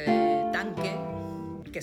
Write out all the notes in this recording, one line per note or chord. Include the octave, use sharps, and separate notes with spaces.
A3 F4 G4 F5
E3 G3